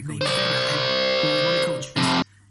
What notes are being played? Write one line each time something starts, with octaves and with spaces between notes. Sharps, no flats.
C5 D5
F2 C3